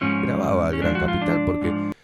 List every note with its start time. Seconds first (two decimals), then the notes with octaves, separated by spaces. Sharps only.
0.01 G#2 F3 C#4
0.73 C#4
0.81 G#2 F3 D4
0.95 F#4
1.08 F4
1.22 D4
1.61 G#2 F3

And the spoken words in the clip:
grababa al gran capital porque